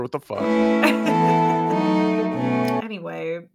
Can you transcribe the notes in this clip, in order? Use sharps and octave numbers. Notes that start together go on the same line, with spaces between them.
A3 C#4 E4 B4
E3 B3 E4 A4
F#3 A3 D#4
B2 A3 C#4